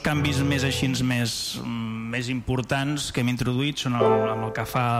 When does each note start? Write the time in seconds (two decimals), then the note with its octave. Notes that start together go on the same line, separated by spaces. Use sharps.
0.14 F2 B2 A3
4.00 G4 A4 C5 E5 D6